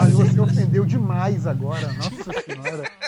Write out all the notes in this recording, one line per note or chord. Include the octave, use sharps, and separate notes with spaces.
A#2 C#3 F#3